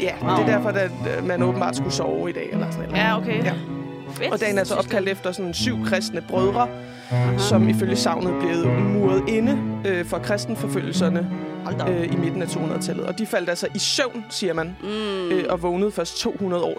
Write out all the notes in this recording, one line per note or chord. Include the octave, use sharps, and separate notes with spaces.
B2 D#3
B2
B2
C#3
E3 G#3
D#3 F#3
C#3 E3
C#3
C#3
B2
A2
B2
B2
A2
B2
C#3
B2 D#3
C#3
A2
B2
C#3
D#3 F#3
D#3 F#3
B2 D#3
C#3 E3
D#3 F#3